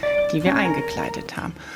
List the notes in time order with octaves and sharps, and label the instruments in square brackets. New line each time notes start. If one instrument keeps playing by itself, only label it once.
[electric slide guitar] D5
C#4
A#4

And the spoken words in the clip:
die wir eingekleidet haben.